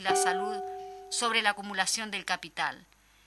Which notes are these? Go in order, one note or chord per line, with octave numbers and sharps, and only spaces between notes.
G4 F#5